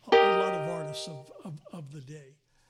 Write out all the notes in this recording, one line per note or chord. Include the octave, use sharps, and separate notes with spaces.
G4 A#4 D#5